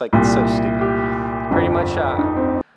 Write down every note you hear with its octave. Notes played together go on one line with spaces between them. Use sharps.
C2 A#2 G3
G4
G1 F2 F3
D#4
C4